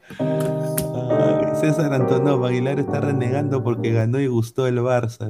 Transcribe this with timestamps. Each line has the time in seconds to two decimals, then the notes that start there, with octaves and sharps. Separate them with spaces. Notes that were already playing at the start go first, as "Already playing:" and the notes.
0.19 C3 D#3 G3 C4 D#4
1.09 D3 A3 D#4 G4
1.99 F#3 C4 G4 A#4
2.88 A2 G3 A#3 D4 F#4
3.77 G3 A#3 D4